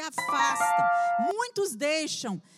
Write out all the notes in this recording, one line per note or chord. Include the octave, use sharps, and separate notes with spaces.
B5
D6
A#5
A5
F5